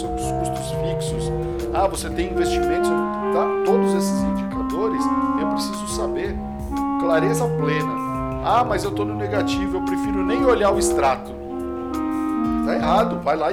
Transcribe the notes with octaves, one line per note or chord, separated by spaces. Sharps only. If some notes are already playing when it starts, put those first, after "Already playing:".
Already playing: C2
C3
D#3
C#2
C2
C2
F4
G#3
G4
G3
C4
C4
C#4
G#3
C#2
C#2
C#4
D#3
C4
C3
G#2
G#2
C#4
C#4
C#2
C#2
C#2
C4
D#4
A#3
F3
F3